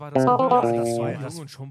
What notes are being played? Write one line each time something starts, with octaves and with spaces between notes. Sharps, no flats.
C3
B3
C4
B3
A#2